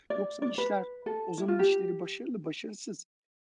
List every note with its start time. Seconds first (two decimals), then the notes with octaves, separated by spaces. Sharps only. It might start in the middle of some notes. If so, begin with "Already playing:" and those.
0.10 D5
0.42 D5
0.58 B4
1.06 A4
1.38 E4
1.48 F4
1.59 G4